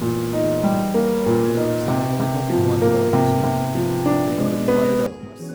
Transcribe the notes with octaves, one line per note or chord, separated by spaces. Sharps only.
A#2
D#4
G3
A#3
A#2
D#4
C3
C3
F3
A#3
C3
C3
F3
D4
G#3
B3